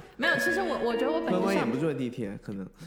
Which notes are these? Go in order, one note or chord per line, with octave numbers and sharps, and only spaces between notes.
A#3 B4 C#5 G#6 A6
C#4 E4 A#4